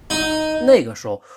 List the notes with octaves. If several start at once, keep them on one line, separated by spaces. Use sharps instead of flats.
D#4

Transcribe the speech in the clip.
那个时候